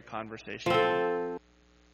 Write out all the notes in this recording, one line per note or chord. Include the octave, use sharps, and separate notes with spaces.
F3 C4 A4